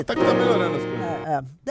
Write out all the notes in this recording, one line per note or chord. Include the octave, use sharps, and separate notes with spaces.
A#2 F#3 C4 D#4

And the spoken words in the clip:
Até que tá melhorando as coisas. É, é.